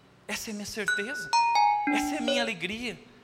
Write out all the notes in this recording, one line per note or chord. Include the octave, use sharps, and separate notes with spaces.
F#6
A#5
G#5
D4
C#5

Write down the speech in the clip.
Essa é minha certeza, essa é minha alegria.